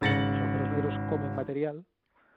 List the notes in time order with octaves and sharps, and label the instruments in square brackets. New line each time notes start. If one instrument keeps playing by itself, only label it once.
[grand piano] G#1 C#3 A6 A#6 C#7 F#7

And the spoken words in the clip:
Cuando los agujeros negros comen material,